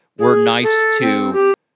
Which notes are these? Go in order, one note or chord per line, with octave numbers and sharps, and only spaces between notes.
G#4
A4
C4
G4